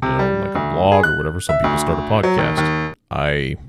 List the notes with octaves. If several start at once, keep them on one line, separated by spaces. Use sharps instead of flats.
C3
G3
D2
G#4
F#6
E5
D2
F#3
D#2
D#2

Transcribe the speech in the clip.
you know, like a blog or whatever. Some people start a podcast. I